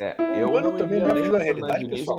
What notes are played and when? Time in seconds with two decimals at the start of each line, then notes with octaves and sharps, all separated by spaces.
0.19 E4
1.05 D4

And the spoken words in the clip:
É, eu ano também não é fugir da realidade, pessoal.